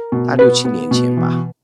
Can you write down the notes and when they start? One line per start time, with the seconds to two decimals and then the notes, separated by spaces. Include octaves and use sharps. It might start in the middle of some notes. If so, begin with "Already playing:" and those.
Already playing: A#4
0.12 B2
0.39 B3 B4
0.65 B3
0.91 B2
1.17 E3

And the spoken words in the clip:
大六七年前吧，